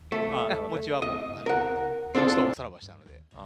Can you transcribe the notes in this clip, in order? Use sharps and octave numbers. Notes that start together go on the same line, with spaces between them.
A3
D#5
A#4 F#5
C4 D4 F4 G#4 A4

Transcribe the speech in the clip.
あーなるほど、ね、 餅はもうあの、うん。餅とはおさらばしたので